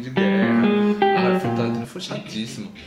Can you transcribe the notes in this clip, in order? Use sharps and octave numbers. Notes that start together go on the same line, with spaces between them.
G3
A#2
G#3
G4
F#3
A#2